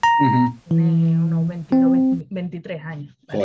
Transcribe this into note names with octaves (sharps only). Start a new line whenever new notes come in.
A#5
E3
C4